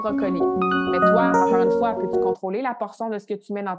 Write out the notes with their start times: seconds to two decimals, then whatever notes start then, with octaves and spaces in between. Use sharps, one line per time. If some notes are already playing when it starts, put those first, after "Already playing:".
Already playing: C#6
0.09 C#4
0.24 C#4
0.40 F#4
0.56 F#3
0.62 D#6
0.71 C#4 F#6
0.87 F#4
1.02 F#3 D#5
1.19 C#4
1.34 A#4 C#5
1.49 A#3
1.66 C#5
1.81 C#5
1.96 F#4
2.13 F#4